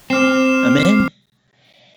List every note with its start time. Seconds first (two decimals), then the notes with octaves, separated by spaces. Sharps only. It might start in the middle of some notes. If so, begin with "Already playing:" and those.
0.10 C4 D6 F6 C7 E7
0.78 D6 F6 C7 E7